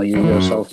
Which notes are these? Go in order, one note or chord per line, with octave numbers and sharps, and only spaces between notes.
G3
E3
F#2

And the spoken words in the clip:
you yourself